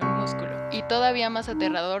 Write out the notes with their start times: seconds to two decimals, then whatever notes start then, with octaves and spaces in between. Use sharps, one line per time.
0.01 C2 D5 C#6
1.51 D#4